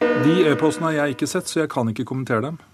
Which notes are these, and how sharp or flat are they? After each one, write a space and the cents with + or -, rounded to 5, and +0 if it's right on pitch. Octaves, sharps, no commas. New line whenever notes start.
A#3 +45 D#4 -35 B4 +0